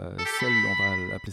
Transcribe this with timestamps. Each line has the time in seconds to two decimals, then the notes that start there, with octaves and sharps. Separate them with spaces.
0.18 A4
0.25 G4
0.32 A4
0.39 B5